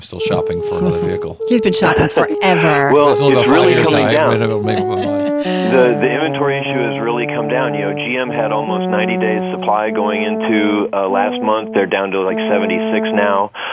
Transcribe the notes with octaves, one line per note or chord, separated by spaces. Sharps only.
A4
G#4
A4
G#4
G#4
G#4
F#4
D4
F#3
D3
C#3
C#3
D3
D3
F#3
A3
B3
A3
A3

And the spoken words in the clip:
still shopping for another vehicle. He's been shopping forever. well, it's, it's really coming down. the the inventory issue has really come down. You know, GM had almost 90 days supply going into uh, last month. They're down to like 76 now.